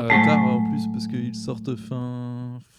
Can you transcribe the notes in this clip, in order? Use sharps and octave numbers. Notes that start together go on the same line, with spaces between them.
A2 F#3 G#3 A3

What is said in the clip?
un peu tard en plus parce qu'ils sortent fin,